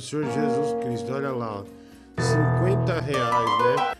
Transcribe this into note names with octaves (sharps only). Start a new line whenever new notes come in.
A#3 C#4
E1 A6
D5
B5
C6
B4
E5 G5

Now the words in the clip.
Senhor Jesus Cristo. Olha lá, ó. 50 reais, né?